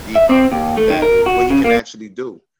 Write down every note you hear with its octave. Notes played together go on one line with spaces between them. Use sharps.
E5
C4
D#2
A3
D#3
A#4
F#4
C#3
A#3